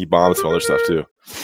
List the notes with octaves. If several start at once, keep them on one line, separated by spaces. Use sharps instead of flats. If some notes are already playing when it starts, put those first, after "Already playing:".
A#4
G4
A#4
A#4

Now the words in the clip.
he bombed some other stuff too.